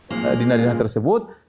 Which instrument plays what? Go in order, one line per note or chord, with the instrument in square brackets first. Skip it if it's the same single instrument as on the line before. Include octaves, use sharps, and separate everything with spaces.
[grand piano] A#2 G#3 C4 F4 [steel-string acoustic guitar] A#3
[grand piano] A#2 G#3 C4 F4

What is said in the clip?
eh, dinar-dinar tersebut